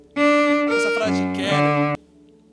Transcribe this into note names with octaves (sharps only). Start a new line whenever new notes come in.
D4
A#4
F#2
D3